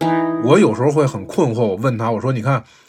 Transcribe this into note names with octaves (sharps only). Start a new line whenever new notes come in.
E3 D#4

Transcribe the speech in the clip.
我有时候会很困惑，我问他，我说你看